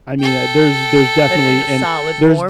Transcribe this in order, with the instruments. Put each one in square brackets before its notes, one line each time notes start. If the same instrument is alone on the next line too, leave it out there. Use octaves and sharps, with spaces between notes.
[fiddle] A4 G5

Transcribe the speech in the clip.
I mean, uh, there's there's definitely in a solid there's form.